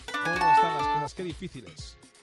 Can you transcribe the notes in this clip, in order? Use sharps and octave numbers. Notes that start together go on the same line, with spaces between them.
B4
D4
G#5
F#4
A5
A4
D4